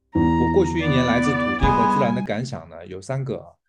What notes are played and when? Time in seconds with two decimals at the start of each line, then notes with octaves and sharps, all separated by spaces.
0.15 E2 A#5
0.80 B3 D5
1.63 G3 G#3 B3 G#5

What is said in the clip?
我过去一年来自土地和自然的感想呢，有三个。